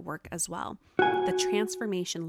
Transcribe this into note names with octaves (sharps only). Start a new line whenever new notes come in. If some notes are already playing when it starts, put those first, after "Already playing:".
F#4 G#5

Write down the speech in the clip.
work as well. The transformation